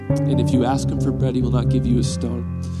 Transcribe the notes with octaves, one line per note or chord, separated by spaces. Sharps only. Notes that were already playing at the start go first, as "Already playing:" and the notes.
D3 C#4
F#2 D4
C3 C#4
C#2
C3
C3
C#2
C3
C#2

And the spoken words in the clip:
and if you ask him for bread, he will not give you a stone.